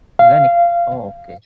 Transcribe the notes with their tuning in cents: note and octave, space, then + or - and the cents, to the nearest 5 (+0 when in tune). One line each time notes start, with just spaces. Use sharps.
F5 -20